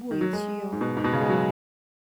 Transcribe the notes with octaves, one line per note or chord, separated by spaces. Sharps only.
D#3
F#3
G#3
G#2
B2
G#2
B2
C#3
G#3
F#3